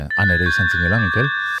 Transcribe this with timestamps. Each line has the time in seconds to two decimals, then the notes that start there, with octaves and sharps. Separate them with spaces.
0.11 A6
0.19 F#6
0.29 G#6
0.46 C#6 G6
0.72 F#6 A6
0.98 D6 G#6
1.24 G6